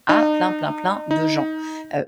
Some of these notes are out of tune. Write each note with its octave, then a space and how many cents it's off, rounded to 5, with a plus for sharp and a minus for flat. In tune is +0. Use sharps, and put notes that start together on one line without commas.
D#4 -40
D#4 +15